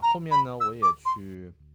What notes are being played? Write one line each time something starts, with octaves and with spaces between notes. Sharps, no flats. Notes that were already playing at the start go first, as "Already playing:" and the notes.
A#5
B5
E6
D6
C6